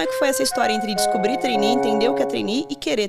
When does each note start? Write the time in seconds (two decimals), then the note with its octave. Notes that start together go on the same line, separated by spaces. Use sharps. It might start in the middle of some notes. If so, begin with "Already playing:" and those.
0.04 C5
0.51 F#5
0.96 G#3 F#5
1.13 F3
1.55 C#3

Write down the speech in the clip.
é que foi essa história entre descobrir trainee, entender o que é trainee e querer